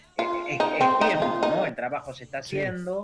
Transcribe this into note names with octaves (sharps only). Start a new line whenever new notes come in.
F4
D#4
C4
D#4
F4
D#4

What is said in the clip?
eh, es, es tiempo, ¿no? El trabajo se está Sí.